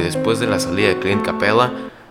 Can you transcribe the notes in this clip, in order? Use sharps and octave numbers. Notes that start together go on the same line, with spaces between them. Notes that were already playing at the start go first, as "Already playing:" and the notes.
Already playing: D#3
C4
C4
F#4
A3
C4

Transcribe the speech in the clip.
después de la salida de Clint Capella